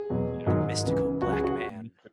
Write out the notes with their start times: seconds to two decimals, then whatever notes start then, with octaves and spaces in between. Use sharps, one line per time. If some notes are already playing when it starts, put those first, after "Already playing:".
Already playing: G#4
0.10 E2 B2 F#3
0.47 G#2 D#3 F#3
0.84 C#2 C#3 E3
1.22 C#2 C#3 F#3 F#4
1.33 G#4
1.44 F#4